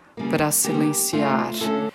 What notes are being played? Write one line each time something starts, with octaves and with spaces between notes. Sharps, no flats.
C#3 G3 A#3
C#3 G3 A#3 G4
D3 A3 C#4 F4
D3 A3 C#4 A4